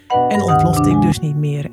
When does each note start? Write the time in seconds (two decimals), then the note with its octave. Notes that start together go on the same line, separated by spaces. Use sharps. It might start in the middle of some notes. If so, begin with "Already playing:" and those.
0.10 B4 D#5 F#5 B5
0.35 G2
0.48 D2 D#3 F#5 D#6
0.73 C3 D4
0.91 G#3 G#5